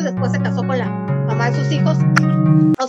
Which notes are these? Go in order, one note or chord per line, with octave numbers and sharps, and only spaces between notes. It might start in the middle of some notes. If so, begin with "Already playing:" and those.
Already playing: F#3
A#2
C#4
F#4
G#3
C#3
F#4
A#4
F#3
D#3
D#4
D#3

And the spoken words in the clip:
y después se casó con la mamá de sus hijos. O